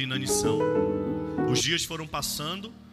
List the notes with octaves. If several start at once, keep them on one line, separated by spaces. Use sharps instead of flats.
G2
G#4
D#3 A4
B4
G2 A4
D#3
D#3 F#4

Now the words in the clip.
inanição. Os dias foram passando,